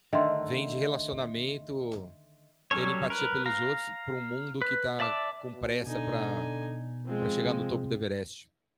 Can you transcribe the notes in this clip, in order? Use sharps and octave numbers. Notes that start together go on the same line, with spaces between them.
D3 D#3 A3 D#5 E5 C6
F#3 G3 C#4 A4 C#5
A#4 B4
F5 A#5
B4
D5 E5 A5 D6
B2
B2 D3 D#4 G#5
F3 G#3 C4
C3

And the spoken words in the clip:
vem de relacionamento, ter empatia pelos outros, para um mundo que tá com pressa para chegar no topo do Everest?